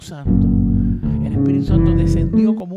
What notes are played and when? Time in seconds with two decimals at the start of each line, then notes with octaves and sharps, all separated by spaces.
0.25 G1 F#2 A#2
1.03 D#1 G#1 D2
1.32 G#2 C#3
1.68 F#1 C2 E3
2.33 A3